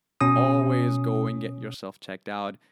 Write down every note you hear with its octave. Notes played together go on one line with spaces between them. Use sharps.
B2 C#4 D#6